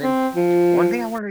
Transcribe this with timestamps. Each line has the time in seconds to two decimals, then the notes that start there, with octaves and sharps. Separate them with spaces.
0.03 C4
0.35 F3